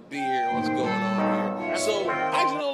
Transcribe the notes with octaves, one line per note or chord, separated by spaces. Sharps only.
G5
A#2 D#3 C5
G3 A4
B1 A#2 D#3
F4 C#5 E5
D#3 C4 F4 G5 C6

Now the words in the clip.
beer, what's going on here. Absolutely. So actually, no,